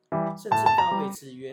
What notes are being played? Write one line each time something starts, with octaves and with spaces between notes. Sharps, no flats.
E3 G3
A2 A5
A5
A#5
G3